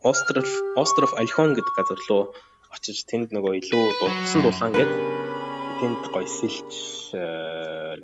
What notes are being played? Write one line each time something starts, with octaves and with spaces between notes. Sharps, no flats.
F6
G4
C#6
F6
C#6
B4
B4
F#3
F#2
C#3 B3 C#4 D4 G4 A#4 B4 B5